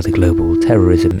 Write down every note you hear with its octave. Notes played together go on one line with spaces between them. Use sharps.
E4